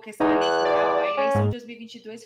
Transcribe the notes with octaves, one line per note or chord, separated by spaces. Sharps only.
E2 D#4
F#6
D5
C#4
G#2